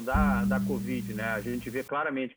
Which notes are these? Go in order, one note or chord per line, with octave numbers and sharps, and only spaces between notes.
A#1 G3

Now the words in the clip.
da, da Covid, né, a gente vê claramente